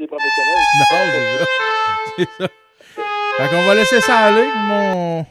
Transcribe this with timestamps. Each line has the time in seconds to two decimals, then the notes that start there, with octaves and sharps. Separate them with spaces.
0.20 A5
0.55 G#5
0.90 C5
1.59 A4
2.98 G#4
3.33 C5
4.02 A4
4.36 A4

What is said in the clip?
les professionnels. Non, c'est ça. C'est ça. Fait qu'on va laisser ça aller, mon,